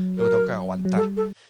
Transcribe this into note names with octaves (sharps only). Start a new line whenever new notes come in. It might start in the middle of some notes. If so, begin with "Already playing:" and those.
Already playing: F#3
A#4
F#3
G3 A4
A4